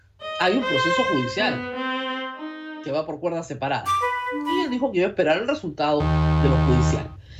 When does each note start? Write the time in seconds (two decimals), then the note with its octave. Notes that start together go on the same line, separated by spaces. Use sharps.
0.21 D#5
0.59 C5
1.37 B3
1.76 C4
2.36 D#4
3.86 D6
4.02 B4
4.32 D4
4.46 B5
6.00 D#2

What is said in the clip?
hay un proceso judicial que va por cuerda separada. Y él dijo que iba a esperar el resultado de lo judicial.